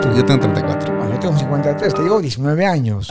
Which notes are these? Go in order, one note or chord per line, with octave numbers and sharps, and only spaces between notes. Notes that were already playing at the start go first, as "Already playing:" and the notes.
Already playing: G2 D#3 G3 D4 F6
G2
D#3
D4
G3
G2
D#3
D4
G3
D#6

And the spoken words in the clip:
tienes tú? Yo tengo 34. Bueno, yo tengo 53, te llevo 19 años.